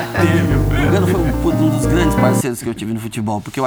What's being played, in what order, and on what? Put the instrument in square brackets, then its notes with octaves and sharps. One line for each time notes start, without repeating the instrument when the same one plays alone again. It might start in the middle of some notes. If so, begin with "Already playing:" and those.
Already playing: [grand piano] A#2
[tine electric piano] G2 F3 [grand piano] A#2
[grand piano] C3
D#3
[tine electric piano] G1 [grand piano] D3
[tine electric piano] G2 F3 [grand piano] A#3
[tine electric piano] A#1 [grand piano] C4
[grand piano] D4
[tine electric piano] A#2 G3 C4 [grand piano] D#4
[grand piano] D4
[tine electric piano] A#1 [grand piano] A#3
[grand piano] G3
[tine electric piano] A#2 G3 C4 [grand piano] F3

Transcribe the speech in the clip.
ter, viu? O Lugano foi um, um dos grandes parceiros que eu tive no futebol, porque eu